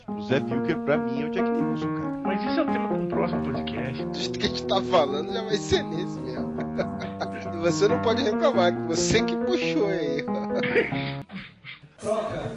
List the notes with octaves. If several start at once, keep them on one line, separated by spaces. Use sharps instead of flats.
G#3
A#2
A#3
A#3
A#3
A#3
A#3
D#3
D#3
C#4
G#3
C#4
G#3
F3
D#2
D#2
D#2
D#2
F3
B2
E2
B2
B2
G3
G3
D#3
G#3
D#3
E1
D#2
D#2
G2
G2
G2
G2
D#3
G2
A#3
A#3
A#2
A#2
F3
A#3
B3
E3
E3
B3
G#3
B3
C#2
C#3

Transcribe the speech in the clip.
Tipo, o Zé Wilker, pra mim, é o Jack Nicholson, cara. Mas isso é o tema pra um próximo podcast. Do jeito que a gente tá falando, já vai ser nesse mesmo. e você não pode reclamar, que você que puxou aí. Troca,